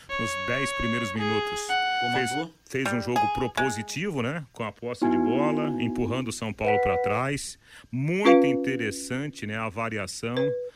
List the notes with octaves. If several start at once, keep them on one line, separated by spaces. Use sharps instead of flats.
C#5
G#4
F#5
G3
G#4
G#3
B3 D#4 E4 F#4 G#5
B4 F#5 B6
C#4 F4 B4 F5
B4